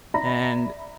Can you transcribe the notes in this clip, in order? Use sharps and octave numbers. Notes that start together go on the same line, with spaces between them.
D5 E5 A#5 B5 A#6